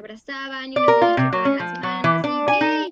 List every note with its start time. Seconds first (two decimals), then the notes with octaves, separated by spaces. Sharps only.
0.76 D5
0.88 A#4
1.02 F4
1.17 C3
1.33 F#3
1.45 C#4
1.60 F3
1.83 F#3
2.04 E3
2.24 D4
2.48 G#5
2.61 D#4